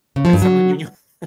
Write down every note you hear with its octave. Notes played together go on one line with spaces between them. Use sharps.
C#3
F3
G2
F#3